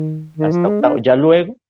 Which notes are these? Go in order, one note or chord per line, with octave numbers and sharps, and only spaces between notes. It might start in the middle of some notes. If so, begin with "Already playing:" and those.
Already playing: D#3
D#3
F3
G#3
D4